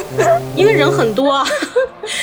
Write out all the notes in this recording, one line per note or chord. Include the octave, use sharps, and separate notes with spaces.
C3
C#3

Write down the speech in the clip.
因为人很多，